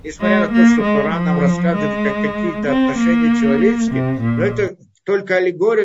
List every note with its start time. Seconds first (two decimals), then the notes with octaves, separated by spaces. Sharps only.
0.20 G#3
0.52 A#3
0.82 G#3
1.14 F3
1.75 G#3
2.66 C4
2.98 A#3
3.91 C3
4.20 A#2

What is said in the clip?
Несмотря на то, что Тора нам рассказывает как какие-то отношения человеческие, но это только аллегория